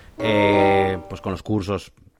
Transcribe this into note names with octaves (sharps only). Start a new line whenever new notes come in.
C#3 D#4
G3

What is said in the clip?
pues con los cursos